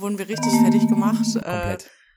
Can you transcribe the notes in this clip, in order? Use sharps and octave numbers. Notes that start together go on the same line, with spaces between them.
D#3
B3
A#3
G4
A3